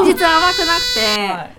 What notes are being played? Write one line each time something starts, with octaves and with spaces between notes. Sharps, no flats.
B4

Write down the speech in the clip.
現実は甘くなくて、はい。